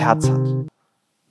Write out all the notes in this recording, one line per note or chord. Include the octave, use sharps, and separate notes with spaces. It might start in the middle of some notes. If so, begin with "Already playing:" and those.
Already playing: D#3
C3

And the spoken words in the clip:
Herz hat.